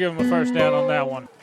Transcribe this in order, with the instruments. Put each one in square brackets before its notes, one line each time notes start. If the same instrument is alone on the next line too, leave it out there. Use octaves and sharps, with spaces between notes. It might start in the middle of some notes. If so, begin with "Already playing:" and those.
[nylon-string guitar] B3
C5